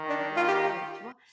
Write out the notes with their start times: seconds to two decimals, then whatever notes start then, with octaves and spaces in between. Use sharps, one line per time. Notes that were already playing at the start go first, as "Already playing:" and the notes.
Already playing: D#3
0.09 D4
0.37 F4
0.48 G4